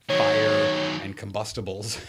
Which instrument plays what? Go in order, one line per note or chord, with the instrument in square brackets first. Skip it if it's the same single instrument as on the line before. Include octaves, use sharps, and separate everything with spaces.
[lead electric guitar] D#3 F#3 [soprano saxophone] C#5